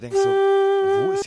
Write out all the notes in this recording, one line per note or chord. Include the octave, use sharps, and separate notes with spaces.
G4